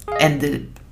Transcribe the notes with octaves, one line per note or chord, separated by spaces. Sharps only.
G#4 D#5 F5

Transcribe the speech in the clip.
En de